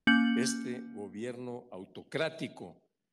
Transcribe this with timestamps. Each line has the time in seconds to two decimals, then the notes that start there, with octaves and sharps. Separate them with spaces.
0.07 A#3 C#4 G6 C#7 F#7